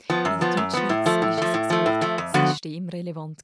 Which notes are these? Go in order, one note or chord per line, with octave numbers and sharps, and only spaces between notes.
F3 B3
F#2
F3 B3
F#2
F3 B3
A2
F3 A3
A2
F3 A3
A2
F3 A3
A2
F3 A3
F2
D3 F3 B3 F#4